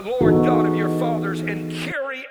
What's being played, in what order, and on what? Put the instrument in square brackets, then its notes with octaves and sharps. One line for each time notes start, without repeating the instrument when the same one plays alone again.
[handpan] E3 B3 D#4 F#4 G#4 A4